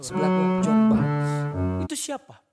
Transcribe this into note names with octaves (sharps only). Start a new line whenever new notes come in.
F#3
A3
D3
F#2